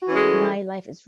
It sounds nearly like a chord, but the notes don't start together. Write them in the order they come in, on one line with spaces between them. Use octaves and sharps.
F#4 E3 C#4 G#3 A3